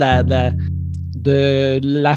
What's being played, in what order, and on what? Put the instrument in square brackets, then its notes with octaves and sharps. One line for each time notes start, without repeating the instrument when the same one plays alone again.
[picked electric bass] F2 C#3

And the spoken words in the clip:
la, de la, de la